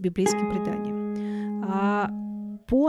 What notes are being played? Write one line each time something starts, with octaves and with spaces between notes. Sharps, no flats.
G#3 G#4